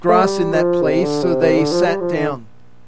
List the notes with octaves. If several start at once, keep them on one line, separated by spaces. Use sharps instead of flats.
A3
G3
F3
C3
D3
C3
C3
D3
F3
G3
F3
D3